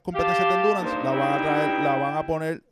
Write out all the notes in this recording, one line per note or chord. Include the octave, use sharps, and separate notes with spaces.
G4 F5 A5
G2 A#3 D#4 C5
E4 G5